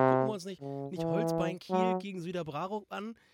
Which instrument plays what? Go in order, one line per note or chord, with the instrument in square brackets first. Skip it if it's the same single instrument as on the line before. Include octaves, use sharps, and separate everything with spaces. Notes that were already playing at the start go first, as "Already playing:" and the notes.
Already playing: [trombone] C3
C#3
E3
F#3